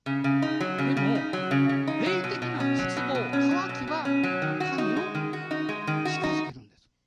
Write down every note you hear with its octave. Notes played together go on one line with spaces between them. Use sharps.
C#3
C#3
D#4
F#3
C#3
C#3
D#4
F#3
C#3
C#3
D#4
F#3
B2
B2
C#4
F#3
B2
B2
C#4
F#3
B2
B2
C#4
F#3
D#3
F#4
D#4
G#3
D#3
F#4
D#4
G#3
D#3
F#4
D#4